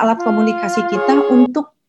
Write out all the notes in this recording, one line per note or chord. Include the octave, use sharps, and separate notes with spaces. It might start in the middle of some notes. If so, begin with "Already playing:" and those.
F4
G#4 C#5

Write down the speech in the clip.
alat komunikasi kita untuk